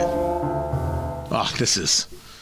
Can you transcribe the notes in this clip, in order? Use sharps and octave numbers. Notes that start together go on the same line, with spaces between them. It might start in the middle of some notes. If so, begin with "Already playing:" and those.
Already playing: D2 F3
D3
D2
E1